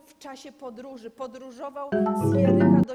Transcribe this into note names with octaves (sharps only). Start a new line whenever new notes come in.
G3 G#3 F#4 G#4 E5
A5 E6
G#2 C#3 E4 G#4
F#3 G#4 C#5
A3 B3 D4 F4 G4 G#4
D#3 F#3 G3 A#3 C4 E4